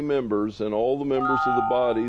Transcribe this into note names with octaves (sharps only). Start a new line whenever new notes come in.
F#5 G5 A5 D#6 F6